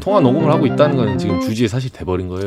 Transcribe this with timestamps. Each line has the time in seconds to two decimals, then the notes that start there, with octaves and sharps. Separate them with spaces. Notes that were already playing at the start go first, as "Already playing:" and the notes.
0.09 C4
0.18 G4
0.25 G3
0.40 C3 A#4
0.54 G3 D5
0.69 C3 F5
0.84 F3 G#5
1.00 C3
1.07 A#5
1.15 F3
1.29 C4 C6